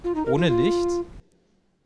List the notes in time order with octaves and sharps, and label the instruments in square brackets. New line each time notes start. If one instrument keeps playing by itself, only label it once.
[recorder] F4
D#4
A#4
F4
F4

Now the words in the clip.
ohne Licht.